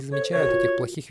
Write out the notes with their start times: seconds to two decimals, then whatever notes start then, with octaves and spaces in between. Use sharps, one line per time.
0.12 A4 C#5
0.21 C5
0.31 A#4 C#5
0.40 F#4
0.49 F4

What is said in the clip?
замечают этих плохих